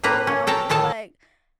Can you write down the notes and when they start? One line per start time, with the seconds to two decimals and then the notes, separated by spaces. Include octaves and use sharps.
0.03 A2 A#3 B4 A#5
0.27 C#4
0.47 A4 G5 A5 A#5
0.69 A2 D#3 A4 A5